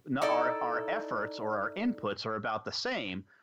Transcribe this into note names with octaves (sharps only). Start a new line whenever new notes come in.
D#4 E4 A4 D5